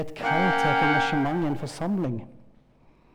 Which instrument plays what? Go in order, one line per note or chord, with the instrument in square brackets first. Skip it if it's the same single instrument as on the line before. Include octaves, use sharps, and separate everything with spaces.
[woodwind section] A#3 C#4 F#5 G5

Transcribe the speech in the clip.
et kall til et engasjement i en forsamling.